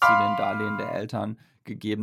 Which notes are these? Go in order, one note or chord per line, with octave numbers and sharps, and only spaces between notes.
F5 B5 C6 D6 F6